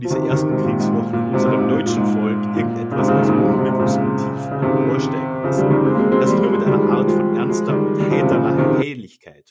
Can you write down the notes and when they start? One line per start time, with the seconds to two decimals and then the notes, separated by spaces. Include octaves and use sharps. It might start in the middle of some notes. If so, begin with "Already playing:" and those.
0.05 F3
0.10 C3 D#3
0.30 C3 D#3
0.51 G#2 C3
0.65 A#2
0.79 G#2
0.93 A#2
1.13 A#2
1.33 G#2 C3
1.47 G#2 C3
1.61 A#2
1.75 G#2
1.86 A#2
1.97 G#2
2.57 A#2
2.91 C#3
2.98 G#2 C3
3.08 A#2 C#3
3.18 C3 D#3
3.29 A#2 C#3
3.38 G#2 C3
3.48 G#2 C3
3.59 G#2 C3
3.69 G#2 C3
3.79 A#2 C#3
4.51 C#3
4.62 C3 D#3
5.43 C#3 F3
5.58 D#3 G3
5.71 D#3 G3
5.85 G#3 C4
5.94 A#3
5.98 G#3 C4
6.12 G#3 C4
6.26 G3 A#3
6.46 F3 G#3
6.66 D#3 G3
6.76 F3 G#3
6.87 F3 G#3
7.07 F3 G#3
7.49 F3 G#3
7.69 D#3 G3
8.00 D#3 G3
8.10 C#3 F3
8.21 C3
8.31 A#2 C#3
8.45 C#3 F3
8.58 C3 D#3